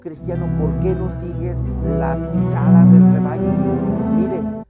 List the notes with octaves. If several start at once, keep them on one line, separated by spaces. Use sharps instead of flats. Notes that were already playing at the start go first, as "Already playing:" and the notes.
C2 B2 E3
C2 B2
E3
E2 B2 F#3
F#3
E2 C3 G3
A3